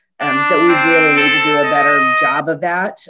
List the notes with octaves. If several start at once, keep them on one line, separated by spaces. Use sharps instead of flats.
D4
C4
A4
D#5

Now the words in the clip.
um, that we really need to do a better job of that.